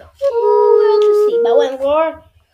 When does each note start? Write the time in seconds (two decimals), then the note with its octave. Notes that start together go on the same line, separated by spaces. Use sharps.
0.22 C#5
0.31 A#4
0.41 G#4
1.31 A#4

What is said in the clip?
the whole world to see. But when war,